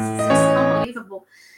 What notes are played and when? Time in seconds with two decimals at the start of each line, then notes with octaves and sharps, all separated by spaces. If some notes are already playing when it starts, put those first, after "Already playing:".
Already playing: A2
0.19 D#5
0.30 E3 C#4 C#5